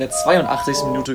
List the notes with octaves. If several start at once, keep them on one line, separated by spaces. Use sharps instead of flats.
D#5 F5 D#6
F5 B5
D3 G3 G#3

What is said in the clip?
der 82. Minute